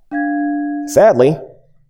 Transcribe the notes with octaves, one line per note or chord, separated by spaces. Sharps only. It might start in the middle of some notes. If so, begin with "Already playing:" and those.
D4 F5 G#6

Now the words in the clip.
Sadly,